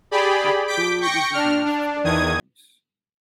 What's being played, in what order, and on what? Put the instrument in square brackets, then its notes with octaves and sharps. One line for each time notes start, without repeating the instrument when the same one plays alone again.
[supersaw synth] G4 G#4 D5 B5
D6 G6 B6 D7
G5 C#6 G6 A#6 C#7
D4 F6
D4
E2 D#3 D#6 G#6